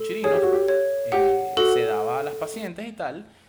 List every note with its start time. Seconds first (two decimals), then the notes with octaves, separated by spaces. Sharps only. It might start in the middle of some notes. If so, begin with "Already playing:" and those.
Already playing: A4
0.24 G#4 C#5
0.33 G4
0.43 F#4
0.52 G4
0.68 C#5
1.12 G4 F#5
1.57 F#4 A4